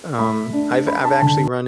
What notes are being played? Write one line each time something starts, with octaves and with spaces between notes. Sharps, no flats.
A3 B5
D4
D4 B5
A5
D3 A5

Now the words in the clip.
um, I've I've actually run